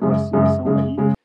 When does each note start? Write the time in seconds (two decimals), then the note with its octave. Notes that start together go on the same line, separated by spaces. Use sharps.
0.02 F#2 C#3 G#3
0.33 F#2 C#3 G#3
0.65 F#2 C#3 G#3
0.97 C#3 G#3